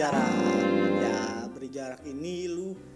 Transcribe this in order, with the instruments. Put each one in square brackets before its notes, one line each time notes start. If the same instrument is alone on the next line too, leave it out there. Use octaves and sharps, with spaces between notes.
[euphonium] G2 [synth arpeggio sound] F3 C#4 [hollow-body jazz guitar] G3 G#3 A#3 [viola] C4 F4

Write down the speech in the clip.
jarak. Ya beri jarak ini lu